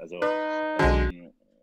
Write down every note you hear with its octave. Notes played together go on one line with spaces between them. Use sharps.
D#4 B4
B1 D3 G#3 F#4